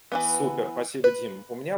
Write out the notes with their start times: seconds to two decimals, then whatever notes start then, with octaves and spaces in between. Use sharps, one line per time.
0.12 E3 F3 B3
1.04 B4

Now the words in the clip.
Супер, спасибо, Дим. У меня